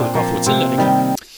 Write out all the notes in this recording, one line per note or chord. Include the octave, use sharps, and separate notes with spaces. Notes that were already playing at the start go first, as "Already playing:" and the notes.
Already playing: A#2 C4 D4
F3 A#3
C3 C4
D#3 G3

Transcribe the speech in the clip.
Encore faut-il le réclamer.